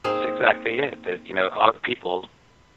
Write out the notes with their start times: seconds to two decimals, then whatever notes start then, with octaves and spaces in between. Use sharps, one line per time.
0.04 A#3 C4 D#4 G#4